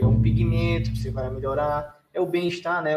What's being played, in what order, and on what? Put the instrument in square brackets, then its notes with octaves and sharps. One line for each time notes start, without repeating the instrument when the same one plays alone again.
[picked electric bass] B1 A2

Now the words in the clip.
É um pigmento que você vai melhorar, é o bem-estar, né?